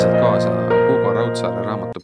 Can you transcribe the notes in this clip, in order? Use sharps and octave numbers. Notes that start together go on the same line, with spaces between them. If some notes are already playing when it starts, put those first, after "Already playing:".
Already playing: A#2 F3 A#4 C5 D#5
D#5
A#4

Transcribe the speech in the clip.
sealt kaasa Hugo Raudsaare raamatu